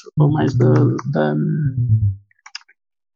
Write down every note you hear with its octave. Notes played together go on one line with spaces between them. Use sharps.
D3
C3
C3
B2
C3
B2
A2
G2